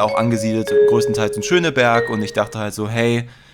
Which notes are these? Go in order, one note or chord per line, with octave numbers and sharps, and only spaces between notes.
C#5
G#4
A#4